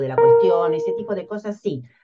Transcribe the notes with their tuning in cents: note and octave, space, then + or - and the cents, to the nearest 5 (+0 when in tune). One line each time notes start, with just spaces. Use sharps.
A#4 -5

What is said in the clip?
de la cuestión, ese tipo de cosas, sí.